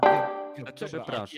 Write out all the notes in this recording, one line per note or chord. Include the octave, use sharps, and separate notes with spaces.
D4 G4